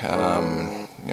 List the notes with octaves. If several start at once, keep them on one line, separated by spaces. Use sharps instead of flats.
B4
G#2 A4 C#5
G#4 B4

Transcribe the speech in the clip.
Um, you